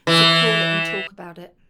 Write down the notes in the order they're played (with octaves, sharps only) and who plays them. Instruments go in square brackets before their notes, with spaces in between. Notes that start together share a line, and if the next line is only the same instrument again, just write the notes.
[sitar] E3